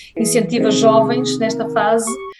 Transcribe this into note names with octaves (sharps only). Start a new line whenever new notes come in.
E3 G#4
C3 D#3 G#4
A#4
G4 C#6